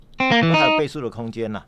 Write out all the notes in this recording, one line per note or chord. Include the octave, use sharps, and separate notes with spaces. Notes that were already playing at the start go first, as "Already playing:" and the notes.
C4
A#3
E3
D#4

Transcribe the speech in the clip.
都还有倍数的空间呢。